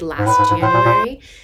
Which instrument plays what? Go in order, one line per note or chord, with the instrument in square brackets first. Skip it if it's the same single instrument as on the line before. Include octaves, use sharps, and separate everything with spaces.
[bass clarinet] G#2
[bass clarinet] A2 [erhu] B4
[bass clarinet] G#2
G#2
[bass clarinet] A2 [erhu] C5
[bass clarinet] A#2
A#2